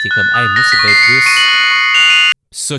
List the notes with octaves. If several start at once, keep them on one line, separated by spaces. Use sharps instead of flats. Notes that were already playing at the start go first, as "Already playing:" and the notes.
Already playing: A6
F#6
D#6
F#6 A#6
B6
C#6
C7
F#6 C#7
C#6 D#7
F#7
F#6
C#6
F#6 F7
D#7